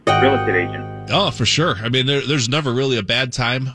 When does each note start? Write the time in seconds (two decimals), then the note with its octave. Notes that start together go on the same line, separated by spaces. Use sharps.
0.07 G#1 F#4 G4 D#5 F#5 G5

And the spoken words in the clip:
real estate agent. Oh, for sure. I mean, there, there's never really a bad time.